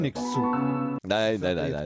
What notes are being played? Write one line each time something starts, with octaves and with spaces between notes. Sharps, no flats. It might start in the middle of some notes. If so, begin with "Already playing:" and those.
B3 G#5
B5
B3 A5
C#6
C#3 E6
C#3